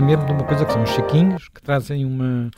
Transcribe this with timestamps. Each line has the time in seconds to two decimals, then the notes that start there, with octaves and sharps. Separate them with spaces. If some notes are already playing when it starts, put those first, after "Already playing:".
Already playing: F2 A2 D#5 G5
0.09 D3
0.29 F2
0.48 A3 C5 D#5
0.69 C3 A#4 D5
0.88 D2 G4 A#4
1.08 C2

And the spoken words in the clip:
mesmo de uma coisa que são os saquinhos que trazem uma...